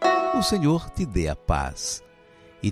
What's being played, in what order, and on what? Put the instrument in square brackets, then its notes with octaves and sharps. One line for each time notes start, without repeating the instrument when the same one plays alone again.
[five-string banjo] F#4 E5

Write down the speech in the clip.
O Senhor te dê a paz. E